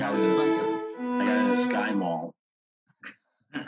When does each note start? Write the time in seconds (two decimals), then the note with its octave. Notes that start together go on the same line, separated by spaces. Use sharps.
0.10 E4 A4
0.97 B3 B4